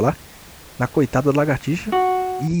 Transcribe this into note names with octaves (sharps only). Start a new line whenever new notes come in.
F#4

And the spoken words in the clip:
lá, na coitada da lagartixa. E